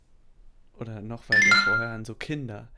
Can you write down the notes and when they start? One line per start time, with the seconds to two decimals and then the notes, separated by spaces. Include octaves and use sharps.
1.32 A6
1.42 C7
1.51 F6